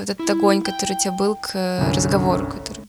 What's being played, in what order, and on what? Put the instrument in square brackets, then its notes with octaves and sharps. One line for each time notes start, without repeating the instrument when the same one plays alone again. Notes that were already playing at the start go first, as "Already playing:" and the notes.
[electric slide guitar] E4
G5
[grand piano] G1 C2 [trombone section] D3 C#4